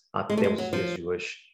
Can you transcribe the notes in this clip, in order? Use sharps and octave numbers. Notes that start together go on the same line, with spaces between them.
G#3
A3
G#3
F#3
F3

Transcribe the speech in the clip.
até os dias de hoje.